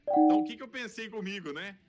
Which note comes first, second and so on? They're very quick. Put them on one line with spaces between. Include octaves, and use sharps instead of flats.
D5 G5 F#5 D#4